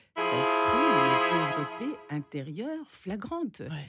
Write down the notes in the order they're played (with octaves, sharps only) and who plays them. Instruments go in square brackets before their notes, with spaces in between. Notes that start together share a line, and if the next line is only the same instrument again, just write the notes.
[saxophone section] F3 E4 G#4